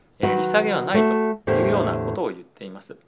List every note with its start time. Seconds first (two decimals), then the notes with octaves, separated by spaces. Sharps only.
0.23 D#3 F#3 F#4 B4 F#5
0.94 A3 F#4
1.47 E2 A2 D3 A#3 G4 C5